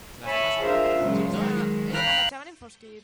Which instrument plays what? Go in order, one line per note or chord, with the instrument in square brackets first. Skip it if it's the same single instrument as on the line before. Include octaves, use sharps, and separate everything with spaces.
[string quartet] C#5 E5 G#5 A5 B5
D4 F4 G#4 A#4 C5 E5
A#2 C#3 F3 F#3 G#3
D#3 F#3 G#3
F5 G5 A#5 B5 F6 F#6